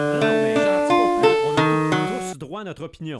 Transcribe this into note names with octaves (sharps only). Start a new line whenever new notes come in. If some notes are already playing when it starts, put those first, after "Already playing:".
Already playing: D3
A3
D4
F4
A4
D#3
F#3